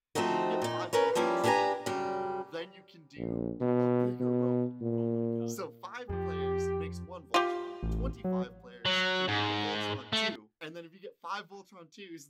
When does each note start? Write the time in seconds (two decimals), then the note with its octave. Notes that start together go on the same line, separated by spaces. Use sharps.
0.15 F3 A3 C4 D#4 F#4
0.62 A#2 D#4
0.93 C#4 A#4 B4 C#5
1.15 F3 G3 A#3 C#4 E4
1.44 D4 E4 G4 B4 G#5 A#5
1.86 F#2 C#3 G3
3.17 A#1
3.61 B2
4.20 B2
4.81 A#2
6.09 F2 F3 G4
7.34 F4 G4
7.83 A1
8.24 F#3
8.85 F#3
9.28 G#2
10.13 A3